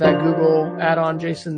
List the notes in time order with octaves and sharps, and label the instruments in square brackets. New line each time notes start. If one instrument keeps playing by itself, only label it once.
[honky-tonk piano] F3 D4 F#4 A#4 C5 F7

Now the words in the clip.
that Google add-on, Jason,